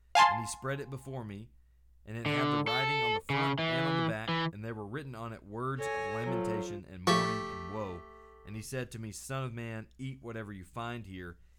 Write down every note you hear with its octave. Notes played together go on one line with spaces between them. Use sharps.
F5 G#5 A5 C6
D3
A4
C#3
E3
E3
A4 C#5 G#5 A#6
F3 F#3
F3 A3 G4 A5 C#6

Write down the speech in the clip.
And he spread it before me, and it had the writing on the front and on the back, and there were written on it words of lamentation and mourning and woe. And he said to me, Son of man, eat whatever you find here,